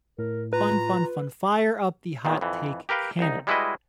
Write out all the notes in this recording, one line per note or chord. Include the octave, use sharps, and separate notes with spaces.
A2 A#4
F4 B4 A#5
E2 A#2 D#3
F2 E3
G4 A#4 B4 F5 G5
C2 D#4
G3 G#3 E4 F#4 B4 D#5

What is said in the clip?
Fun, fun, fun. Fire up the hot take cannon.